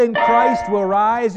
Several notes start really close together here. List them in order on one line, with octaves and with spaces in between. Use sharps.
D5 A#5 F5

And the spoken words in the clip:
in Christ will rise.